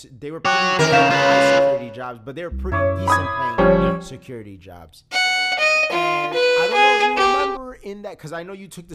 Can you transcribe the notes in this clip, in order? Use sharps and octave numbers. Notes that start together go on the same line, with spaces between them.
F#4 C#5 G5 D6 F#6
F2 D#3 A#4
C#3 F5 G6 E7
C#3 F4 B4
C2
F#2 E4 C#5 D6
C5 B5 D#6 G#6
G1 F3 G3 C#4 C#5
F#5
D#5
F4
B4
G#4
G4